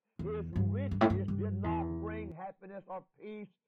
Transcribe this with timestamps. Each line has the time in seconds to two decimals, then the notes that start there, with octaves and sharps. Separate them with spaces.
0.19 E2
0.56 G2
0.91 G2
1.01 A2
1.10 G2
1.28 G2
1.64 E2